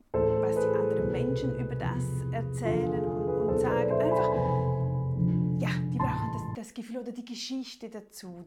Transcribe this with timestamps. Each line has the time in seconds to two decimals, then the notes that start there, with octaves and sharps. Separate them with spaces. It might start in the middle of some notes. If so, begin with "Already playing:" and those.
0.14 A1 A2 E3 A4 C5
0.56 G#4 B4
0.98 C2 B2
1.81 E2 C3 F3
2.64 E2 D3 F3 F4 A4
2.86 G#4
3.07 G#4
3.27 G#4 B4
3.48 B1 B2 A4 C5
3.70 B4 D5
3.90 C5 E5
4.11 G#5 B5
4.32 F1 E2 C3 G#5 B5
5.16 F1 F2 D3 F3
5.99 A1 G#2 E3 A5 C6